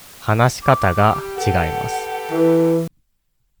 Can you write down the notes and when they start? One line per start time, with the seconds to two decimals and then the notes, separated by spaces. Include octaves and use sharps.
0.62 D6
0.97 G3 G4
1.36 G4 A4 B4 F#5
2.31 E3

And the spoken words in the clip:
話し方が違います。